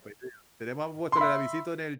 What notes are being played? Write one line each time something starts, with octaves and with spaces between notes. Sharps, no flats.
E5 B5 C6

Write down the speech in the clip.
Pues, tenemos puesto el avisito en el